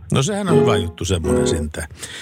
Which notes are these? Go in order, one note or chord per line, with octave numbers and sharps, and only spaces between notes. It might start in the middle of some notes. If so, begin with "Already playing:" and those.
F3 A#3 F4 G#4
F2 C#3 G#3 B3 F#4